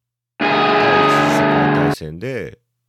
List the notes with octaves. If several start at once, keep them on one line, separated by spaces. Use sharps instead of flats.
D2 G#4